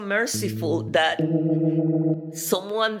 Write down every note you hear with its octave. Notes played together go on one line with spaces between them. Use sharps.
A2
D#3 E3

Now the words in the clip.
merciful that someone